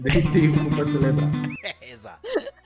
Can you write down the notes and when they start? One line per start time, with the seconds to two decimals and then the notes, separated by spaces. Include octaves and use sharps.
0.09 D3
0.24 D3
0.41 D3
0.55 D3 D4
0.71 D3 B3
0.86 D3 D4
1.01 D3
1.17 D3 D4
1.33 D3 B3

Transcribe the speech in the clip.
dei o cu pra celebrar. É, exato.